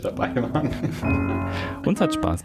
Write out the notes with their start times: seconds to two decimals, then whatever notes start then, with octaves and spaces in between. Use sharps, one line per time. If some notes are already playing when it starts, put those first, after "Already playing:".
0.13 F2
0.49 G1
1.02 F#1 F2 C3 D#7
1.97 D#4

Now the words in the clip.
dabei waren. Uns hat Spaß